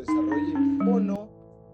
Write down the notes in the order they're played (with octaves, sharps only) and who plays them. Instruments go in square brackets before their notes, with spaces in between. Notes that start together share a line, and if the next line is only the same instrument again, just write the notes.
[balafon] D#4
D4
C#4
G3